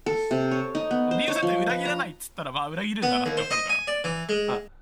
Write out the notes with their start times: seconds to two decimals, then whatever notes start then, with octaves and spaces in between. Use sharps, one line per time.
0.06 A4
0.31 C3
0.51 C#5
0.75 D#4
0.91 B3
1.11 C5
1.28 C#5
1.42 F3
1.69 B4
1.85 A#5
3.03 B3
3.26 D#2
3.37 C5
3.51 D#5
3.69 G#5
3.87 D5
4.04 E3
4.29 G#3